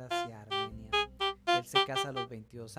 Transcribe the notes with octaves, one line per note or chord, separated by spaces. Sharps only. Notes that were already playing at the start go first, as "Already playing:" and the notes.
F4
G4
G#4
G4
F4
G4
G4
G4